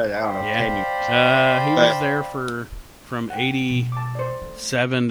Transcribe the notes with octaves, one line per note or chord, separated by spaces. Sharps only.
C5 D5 F5 G5 B5
F#5 G5
B2 G#3
A5 D6
C5 D5
A3